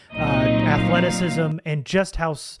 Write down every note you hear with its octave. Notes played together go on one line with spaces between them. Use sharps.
C2 A#2 F#3 C4 D#4 D#5
F5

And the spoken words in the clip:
uh, athleticism and just how